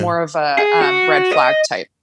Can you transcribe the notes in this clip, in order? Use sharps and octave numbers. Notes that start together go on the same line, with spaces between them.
G#4
F#4
D#5